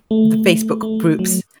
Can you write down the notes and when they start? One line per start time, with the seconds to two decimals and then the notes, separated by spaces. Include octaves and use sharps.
0.11 A3
0.47 A3
0.83 A3
1.19 F#3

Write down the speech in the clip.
the Facebook groups